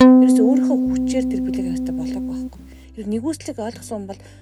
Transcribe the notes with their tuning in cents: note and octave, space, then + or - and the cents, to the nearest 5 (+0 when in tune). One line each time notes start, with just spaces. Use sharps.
C4 -40